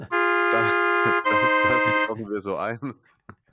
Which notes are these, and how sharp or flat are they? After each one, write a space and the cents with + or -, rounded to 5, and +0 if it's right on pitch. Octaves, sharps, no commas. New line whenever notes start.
F4 +0 G#4 -25
D#4 +0 C5 +0 C6 -15